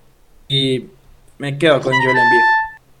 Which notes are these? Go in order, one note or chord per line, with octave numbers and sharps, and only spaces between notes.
B5
A#5
B5
A5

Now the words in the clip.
y me quedo con Joel Embiid.